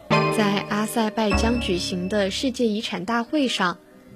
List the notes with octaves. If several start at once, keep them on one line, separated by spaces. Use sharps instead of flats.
D#3 A3 G4 D5 C6 D#7
C#2 G#2 C#4 E7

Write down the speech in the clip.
在阿塞拜疆举行的世界遗产大会上，